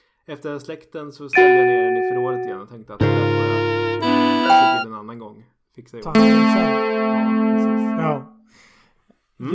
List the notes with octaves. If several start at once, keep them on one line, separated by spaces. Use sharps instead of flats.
F#4 F#5 A6 D7 D#7
G#2 C#3 F4 A#4
B3 D4 E4
C5 G5 F6
A3 C4